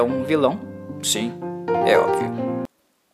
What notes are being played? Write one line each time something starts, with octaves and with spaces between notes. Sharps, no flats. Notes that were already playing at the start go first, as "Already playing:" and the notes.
Already playing: F2
G2 C5
G2
G2
D3
F3
F3
F3 A#4
F4
G4
F3 A#4
G4
A#2
C4
F3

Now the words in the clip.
um vilão, sim, é óbvio.